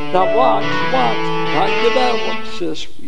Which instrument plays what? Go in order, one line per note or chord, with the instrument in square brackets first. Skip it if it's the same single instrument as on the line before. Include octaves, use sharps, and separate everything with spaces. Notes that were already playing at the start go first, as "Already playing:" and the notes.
Already playing: [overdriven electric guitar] D3
[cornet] E5
[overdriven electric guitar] E3 [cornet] B4
[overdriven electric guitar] F#3
E3
[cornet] A4
[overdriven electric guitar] E3
G#3
A3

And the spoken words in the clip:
Now, watch, watch. I developed this.